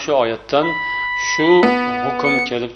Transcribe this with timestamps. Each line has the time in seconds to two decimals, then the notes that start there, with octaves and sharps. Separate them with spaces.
0.62 B5
1.63 B3
2.24 C#7